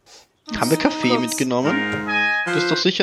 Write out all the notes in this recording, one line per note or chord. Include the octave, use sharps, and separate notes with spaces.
D#4
G#2 D#4 F4 A#4
D#5 G#5
F3 B4 C5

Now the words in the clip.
Haben wir Kaffee Kurz. mitgenommen? Du hast doch sicher